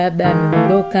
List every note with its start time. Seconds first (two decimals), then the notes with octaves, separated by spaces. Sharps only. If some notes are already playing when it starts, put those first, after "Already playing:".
0.24 D#3 G#3
0.52 E3 A3 F5
0.66 G4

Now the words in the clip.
labda ameondoka